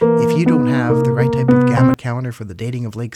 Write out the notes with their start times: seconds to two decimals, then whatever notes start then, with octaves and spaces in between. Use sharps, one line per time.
0.01 E3 A#3
0.45 B3 D#4
0.89 C3 A#3
1.18 A#3
1.33 C3
1.48 B3
1.77 B2 C4